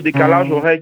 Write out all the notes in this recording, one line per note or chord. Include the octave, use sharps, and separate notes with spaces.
C#3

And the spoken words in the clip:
décalage horaire